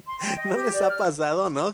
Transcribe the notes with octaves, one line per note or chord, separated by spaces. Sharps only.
C6
G5
D#5
G4
D5
F6